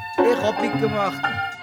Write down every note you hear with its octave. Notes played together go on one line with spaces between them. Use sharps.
C#4 F#4 C5 C#5 A5 A#5
D4 G#4 C5 G5
C#3
G5 F6 A6